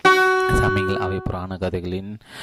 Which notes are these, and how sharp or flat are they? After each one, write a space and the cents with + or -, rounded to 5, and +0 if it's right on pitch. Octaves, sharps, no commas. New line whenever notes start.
F#4 +20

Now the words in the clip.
சமயங்கள் அவை புராண கதைகளின்